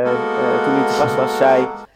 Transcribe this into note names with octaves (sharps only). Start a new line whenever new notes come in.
G#3 A#3 B3 F#4 A4 A#4